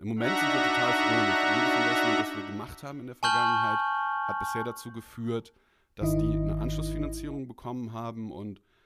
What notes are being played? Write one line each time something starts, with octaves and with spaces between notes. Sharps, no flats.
D4 D#4 F#4 E5 F#5 A#5
G#5 A5 C#6 F6 G6 F#7
G#1 D#3 E4 D#5